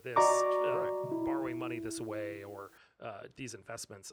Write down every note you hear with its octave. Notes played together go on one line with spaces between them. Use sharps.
F#4 D5 D#5 A#5 C#6 D6
E4